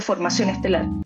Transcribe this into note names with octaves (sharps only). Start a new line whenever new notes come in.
B2 F#3 G#3 A#3 C4
D2 C#4 A#5
F2 D#3 F#3 G#3 D#4